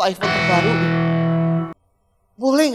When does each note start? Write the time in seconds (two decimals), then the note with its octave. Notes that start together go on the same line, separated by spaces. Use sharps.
0.23 E3 F#4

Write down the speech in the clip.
iPhone terbaru deh. Boleh